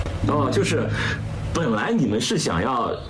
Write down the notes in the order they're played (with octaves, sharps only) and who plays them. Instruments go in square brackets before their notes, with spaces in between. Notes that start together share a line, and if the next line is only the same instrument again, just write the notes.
[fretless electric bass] G#1 A2 C#4 D4